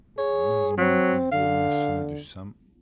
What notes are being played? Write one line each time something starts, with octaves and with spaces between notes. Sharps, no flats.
G#4 C#5
F#3 C4
D3 F5